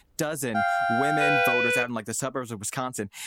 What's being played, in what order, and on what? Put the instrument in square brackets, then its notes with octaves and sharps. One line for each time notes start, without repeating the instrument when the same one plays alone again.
[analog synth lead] F5 [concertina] G5
[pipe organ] B4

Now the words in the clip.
dozen women voters out in like the suburbs of Wisconsin.